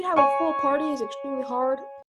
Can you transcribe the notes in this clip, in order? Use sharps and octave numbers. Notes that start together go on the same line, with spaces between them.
C#5 G#5 C#6